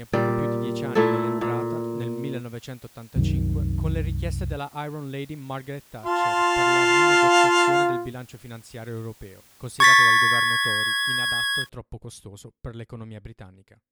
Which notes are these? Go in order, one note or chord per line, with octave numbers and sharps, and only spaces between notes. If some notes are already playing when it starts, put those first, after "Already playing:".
A#2 G3 D5
A#2 A3 E4 A4
A#2
C2 F#2 C3 D#3
F4 F5 A5 C6
C#6 G#6 A6 B6